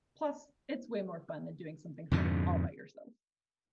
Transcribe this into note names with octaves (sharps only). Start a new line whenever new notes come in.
F2 G#2 B2 D3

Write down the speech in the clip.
Plus, it's way more fun than doing something hard all by yourself.